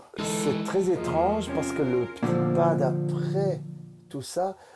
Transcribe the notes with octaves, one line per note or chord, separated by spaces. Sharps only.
E3 G#3 D#4 A4
E2 F3 G#3 A#3 F4
C3 C#4 F4 A#4
A#2 D3 E3 F3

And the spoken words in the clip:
C'est très étrange parce que le petit pas d'après tout ça,